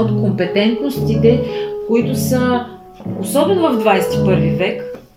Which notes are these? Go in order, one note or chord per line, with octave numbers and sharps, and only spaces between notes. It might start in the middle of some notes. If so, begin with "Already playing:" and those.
Already playing: B2 G#3
G#4
F#4
G#4
A4
G#4
F#4
E2 D3 A3 G#4
C#5
B4
G#4
F#2 D3 F#3 A3
F#4
A2 F#3 A3
A4
A4
B4
E2 D3 G#3 B4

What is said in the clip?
от компетентностите, които са, особено в 21 век,